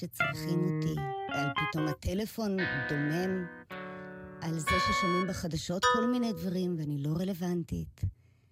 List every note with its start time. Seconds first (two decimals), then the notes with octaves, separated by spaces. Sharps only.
0.20 D5 E5 F5
0.33 D#3
0.97 G4
1.29 C#4 F5
1.56 G#4 C6
1.78 F#4 C5
2.58 F3 B3 D#4
3.71 D3 F#3
4.67 B3 C#5 D5 C#6
5.83 B4 B5 D#6 G6 A6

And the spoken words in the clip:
שצריכים אותי, על פתאום הטלפון דומם, על זה ששומעים בחדשות כל מיני דברים ואני לא רלוונטית.